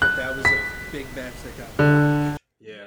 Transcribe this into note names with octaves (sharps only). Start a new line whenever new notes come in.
F#6
B6
D3